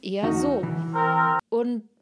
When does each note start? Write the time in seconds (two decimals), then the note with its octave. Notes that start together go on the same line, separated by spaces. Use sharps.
0.23 E2 D#4 F#4
0.63 E3
0.94 C4 A#4